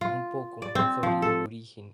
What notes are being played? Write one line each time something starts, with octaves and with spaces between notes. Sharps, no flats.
F4
D5
C4
F3
A4